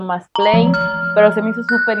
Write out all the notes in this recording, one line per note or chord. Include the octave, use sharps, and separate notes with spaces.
A#5
F3
F6
F#6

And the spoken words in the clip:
más plain, pero se me hizo súper